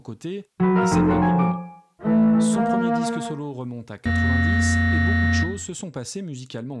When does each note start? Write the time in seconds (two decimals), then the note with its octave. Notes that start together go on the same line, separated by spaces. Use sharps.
0.60 F#3 B4
0.76 A#4 F5 E6 F6
0.91 F1 C4 D#7
1.07 A4 A#4 C5 C#5 F#5
1.22 G#5
1.39 D6
2.01 E3 A3
2.53 A#3
4.06 F2 A#3 A#6